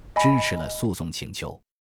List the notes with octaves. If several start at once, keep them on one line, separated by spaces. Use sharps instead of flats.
D#5 G#5 B5